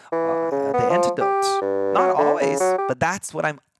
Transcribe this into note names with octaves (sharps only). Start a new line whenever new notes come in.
E3
C#3
B3
F3
G4
G2
F#3
D3
C#3
F#3
G4